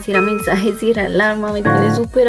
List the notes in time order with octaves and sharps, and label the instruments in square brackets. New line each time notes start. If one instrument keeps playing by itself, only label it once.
[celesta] A4 E6 D#7
[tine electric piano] A2 A#6 [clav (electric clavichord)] D3 F3 F#4 [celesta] F5 C#6 G#6